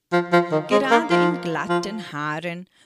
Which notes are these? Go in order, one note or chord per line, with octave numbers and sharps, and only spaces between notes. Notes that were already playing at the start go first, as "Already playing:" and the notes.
F3
F3
D#3
G#3
A#3
F3
F3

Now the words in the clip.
Gerade in glatten Haaren